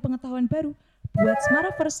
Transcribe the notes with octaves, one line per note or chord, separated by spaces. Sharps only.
E5
C#5
G#5
D5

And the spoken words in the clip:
pengetahuan baru buat Smaravers